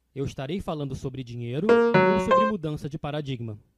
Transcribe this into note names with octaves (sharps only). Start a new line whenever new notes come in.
A#3
F#3
C5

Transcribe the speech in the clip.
Eu estarei falando sobre dinheiro ou sobre mudança de paradigma.